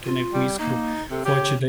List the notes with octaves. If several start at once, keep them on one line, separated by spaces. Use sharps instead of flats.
F4
G3
A#3 D#4
C3 A4
G4 C#5